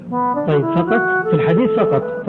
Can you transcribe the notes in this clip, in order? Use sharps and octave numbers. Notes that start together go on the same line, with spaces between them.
B3
D4
F#4
E4
F#4
A4
A4
B4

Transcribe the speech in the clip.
طيب فقط؟ في الحديث فقط.